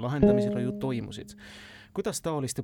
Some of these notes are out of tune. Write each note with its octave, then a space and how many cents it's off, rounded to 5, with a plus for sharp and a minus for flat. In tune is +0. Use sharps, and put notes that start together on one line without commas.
G#3 -15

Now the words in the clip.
lahendamisele, ju toimusid. kuidas taoliste